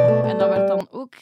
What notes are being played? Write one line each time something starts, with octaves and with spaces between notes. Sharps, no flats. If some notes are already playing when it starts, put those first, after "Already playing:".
Already playing: B2 D5
A3
A3
G3
G3